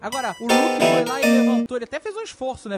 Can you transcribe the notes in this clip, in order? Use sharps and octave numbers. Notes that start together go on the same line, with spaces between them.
B5
B3 D#4 G4 A4 A#4 C5
D3 E3 G3 B3 D#4 E4
A#4
A#3 D5 D#5 D#6